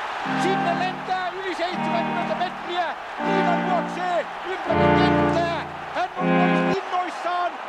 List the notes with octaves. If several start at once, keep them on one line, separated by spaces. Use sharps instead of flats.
D#3 G3 C4 G4
D#3 G3 A#3 D#4 G4
F3 A#3 D4 G4
F2 D3 G#3 D4 F4
F3 G#3 C4